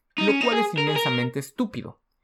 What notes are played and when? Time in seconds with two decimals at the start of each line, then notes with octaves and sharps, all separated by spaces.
0.18 D#4
0.28 C#4
0.41 D#4
0.53 G#4
0.78 A#4
0.87 G#4
0.96 A#4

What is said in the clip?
lo cual es inmensamente estúpido.